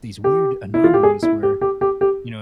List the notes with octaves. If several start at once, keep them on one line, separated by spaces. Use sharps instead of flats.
G4
E4
F4
G4
G#4
E4
G4
G4
G4
G4